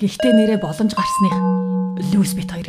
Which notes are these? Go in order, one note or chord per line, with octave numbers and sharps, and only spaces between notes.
D#5
C6
F#3